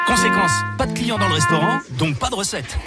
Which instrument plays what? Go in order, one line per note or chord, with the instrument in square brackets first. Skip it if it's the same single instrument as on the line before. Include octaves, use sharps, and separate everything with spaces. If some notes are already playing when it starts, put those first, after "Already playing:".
Already playing: [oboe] F4
[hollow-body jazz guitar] F#3 A#3 C#4
G#2
E3 A3
[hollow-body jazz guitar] G#2 [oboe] F#4
[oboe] F4
[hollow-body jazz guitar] E3 A3
[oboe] F4